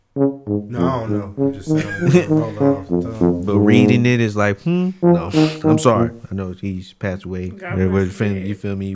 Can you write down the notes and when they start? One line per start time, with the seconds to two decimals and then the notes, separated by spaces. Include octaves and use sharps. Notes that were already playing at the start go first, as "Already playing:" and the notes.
0.16 C#3
0.47 G#2
0.77 F2
1.08 G#2
1.38 C#3
1.68 D#3
1.99 F3
2.29 D#3
2.60 C#3
2.90 F2
3.21 F2
3.51 G#2
5.03 F3
5.34 D#3
5.64 D#3
5.95 A#2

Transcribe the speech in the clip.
No, I don't know. It just sounded rolling off the tongue. but reading it is like, hmm. No, I'm sorry. I know he's passed away. God Where- where bless the fam- you. you feel me?